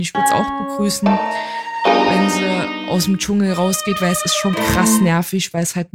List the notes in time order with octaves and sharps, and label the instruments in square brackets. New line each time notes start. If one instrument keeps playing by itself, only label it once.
[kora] C#4
[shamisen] D#3 A3 A5 [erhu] A#5
[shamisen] F3 G#4 A#4 [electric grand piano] G3 B3 D4 [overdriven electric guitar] D#4 D#5
[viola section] D#5
[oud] A3 E4 [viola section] C5 A#5 C6